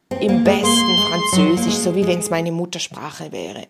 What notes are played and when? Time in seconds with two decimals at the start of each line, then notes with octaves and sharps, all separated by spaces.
0.11 C4
0.28 A#3
0.45 G#3
0.63 A#3 C6
0.97 G#3
1.32 F#3
1.57 A#3
1.67 G#3
2.02 G#3